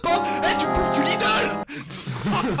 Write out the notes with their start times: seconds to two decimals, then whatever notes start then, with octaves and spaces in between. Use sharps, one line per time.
0.07 G#2 G3 C#4 F4
0.26 G4
0.44 G4
0.56 G4
0.63 C3 F3 G#3 C4 G#4
1.18 G#2 E3 G3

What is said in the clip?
pauvre! Eh, tu bouffes du Lidl!